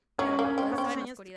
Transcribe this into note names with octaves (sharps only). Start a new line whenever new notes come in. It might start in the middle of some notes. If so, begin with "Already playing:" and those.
F#3 C#4
A#3
C#4
C4
C#4
C4